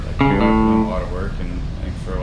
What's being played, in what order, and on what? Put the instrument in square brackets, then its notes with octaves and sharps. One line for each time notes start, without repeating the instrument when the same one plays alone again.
[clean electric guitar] C#3
G2
A2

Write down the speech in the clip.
Like you got to put in a lot of work, and I think for a